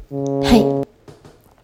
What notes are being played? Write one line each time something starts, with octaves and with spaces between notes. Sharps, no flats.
C#3